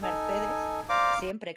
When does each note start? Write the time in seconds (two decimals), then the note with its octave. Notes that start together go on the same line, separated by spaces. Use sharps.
0.02 D#4 A4 G#5
0.89 C5 D5 F5 A#5 D6